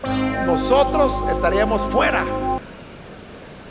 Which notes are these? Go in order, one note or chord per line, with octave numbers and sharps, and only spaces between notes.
G#1 C4